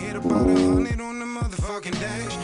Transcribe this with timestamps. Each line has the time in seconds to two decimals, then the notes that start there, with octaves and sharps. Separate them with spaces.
0.24 F2
0.29 E2
0.34 G#2
0.40 B2
0.45 F#2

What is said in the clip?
Hit about a hundred on the motherfucking dash.